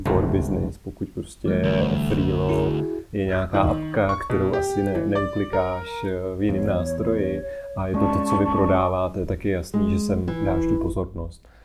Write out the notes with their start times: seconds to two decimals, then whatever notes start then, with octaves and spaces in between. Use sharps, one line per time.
0.06 G1 C#2 C3 A3
1.46 E3 G3 A3
1.63 D2
2.49 E4 F#4 G#4
3.54 D#3
4.09 C#6
4.30 B2
4.53 G4
4.95 E3
5.15 D5
5.53 A#4
6.49 E2 C#5
7.94 G#3 C#4 D5 A5 C#6
9.74 G#3
10.28 E3